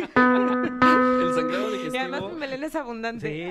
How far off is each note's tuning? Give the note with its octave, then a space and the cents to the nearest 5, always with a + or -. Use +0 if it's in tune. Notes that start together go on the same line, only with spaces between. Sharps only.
B3 +20
B3 +40